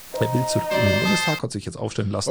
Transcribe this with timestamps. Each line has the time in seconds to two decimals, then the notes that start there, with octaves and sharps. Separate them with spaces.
0.14 D#4 C5
0.71 F#2 F#3 G3 C5 D5
1.05 A5 D#6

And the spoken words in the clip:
Er will zurück in den Bundestag, hat sich jetzt aufstellen lassen.